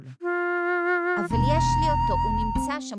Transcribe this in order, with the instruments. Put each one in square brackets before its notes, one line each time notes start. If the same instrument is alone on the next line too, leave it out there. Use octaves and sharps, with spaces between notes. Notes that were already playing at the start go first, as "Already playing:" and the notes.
[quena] F4
[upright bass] E1 D#2 [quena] A#5
[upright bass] C4